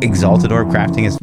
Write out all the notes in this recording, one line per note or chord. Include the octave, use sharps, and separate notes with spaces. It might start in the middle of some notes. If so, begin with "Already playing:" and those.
Already playing: C3
E3
F2 F3
F3
F2
E3
C#3
C#3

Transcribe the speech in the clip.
exalted orb crafting is